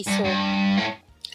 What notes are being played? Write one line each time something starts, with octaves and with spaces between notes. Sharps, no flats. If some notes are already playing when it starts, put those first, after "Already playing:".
G2
G2
A2